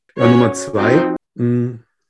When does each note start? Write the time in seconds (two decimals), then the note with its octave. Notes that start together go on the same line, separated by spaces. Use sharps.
0.18 C#4 F#4 C#5
0.76 F3 C4 D#4 F#4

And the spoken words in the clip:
Ja, Nummer zwei, hm,